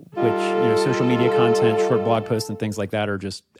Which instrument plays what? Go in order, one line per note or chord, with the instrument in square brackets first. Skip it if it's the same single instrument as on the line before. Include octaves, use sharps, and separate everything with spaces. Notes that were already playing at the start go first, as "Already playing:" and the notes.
[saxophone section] G3 D#4 F4 [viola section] A4